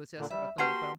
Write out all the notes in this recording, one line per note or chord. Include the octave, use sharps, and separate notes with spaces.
A#2 D3
G3 E5
A#3 F#4 G4 B4 F#5 A5 C6